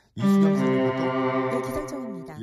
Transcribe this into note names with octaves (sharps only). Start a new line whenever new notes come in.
G3
C3